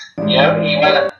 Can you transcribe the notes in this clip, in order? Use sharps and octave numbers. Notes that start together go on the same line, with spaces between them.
A1 G#2 D5
G4 C#5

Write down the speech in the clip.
you know, he went